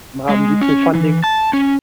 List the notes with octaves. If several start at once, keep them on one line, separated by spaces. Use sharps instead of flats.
G#3
C#4
E3
A5
C#4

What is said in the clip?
haben, wie viel Funding